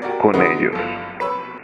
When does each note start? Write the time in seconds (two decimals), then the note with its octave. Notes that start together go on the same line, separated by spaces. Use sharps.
0.02 F#4 G4 A#4 D5
0.33 D3 G#3 B3 D#4 F#4 B4
0.72 G1 F4 A4
1.20 B4 C#5 B5 E6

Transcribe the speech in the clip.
con ellos.